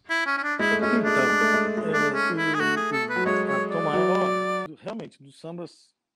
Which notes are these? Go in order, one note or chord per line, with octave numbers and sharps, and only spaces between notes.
E4
C#4
C#4
D4
G#3 E4
A3
G#3 C#4
A3
G#3 D4
A3
G#3
A3
G#3
A3
G#3
A3 D4
G#3
C#4
E4
G#4
A3 F#4
G#4
A4
B4
F#3
G#3 C#5
C#5
D5
F#3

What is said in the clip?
Então, é, o, o, a Tom Maior, do, realmente, dos sambas